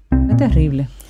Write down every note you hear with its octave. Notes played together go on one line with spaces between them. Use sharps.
C2 C4
A#2
C2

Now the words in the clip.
fue terrible.